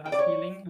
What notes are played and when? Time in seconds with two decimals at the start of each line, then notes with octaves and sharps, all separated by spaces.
0.06 G5
0.12 D5
0.19 C#5